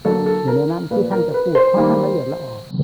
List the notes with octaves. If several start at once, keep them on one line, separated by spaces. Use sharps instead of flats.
D3 F#3 A#3 A4
A4
A#4
A#2 F3 A#3 B4
A#4
B4
C5
D#3 G3 A#3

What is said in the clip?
อยู่ในนั้นที่ท่านจะพูดเพราะท่านละเอียดละออก